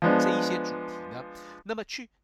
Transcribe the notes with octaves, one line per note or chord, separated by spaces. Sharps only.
F3 G#3 B3 D4